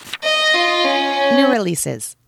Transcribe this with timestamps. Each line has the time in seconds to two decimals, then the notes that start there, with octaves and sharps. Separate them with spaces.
0.24 D#5
0.54 F4
0.84 C#4